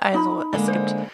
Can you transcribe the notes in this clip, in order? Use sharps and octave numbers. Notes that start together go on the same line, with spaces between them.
D#4 B5
D3 G#3 A#3
C5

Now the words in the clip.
Also es gibt